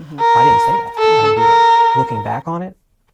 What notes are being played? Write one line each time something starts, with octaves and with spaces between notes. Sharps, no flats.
A#4
A4
A#4